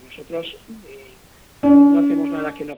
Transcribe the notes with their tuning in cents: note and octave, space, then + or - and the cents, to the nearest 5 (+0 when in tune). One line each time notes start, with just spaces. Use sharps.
C#4 +45